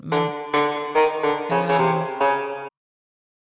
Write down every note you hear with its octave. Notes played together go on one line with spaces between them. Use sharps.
D3
D3
D#3
D3
C#3
C#3
C3
C#3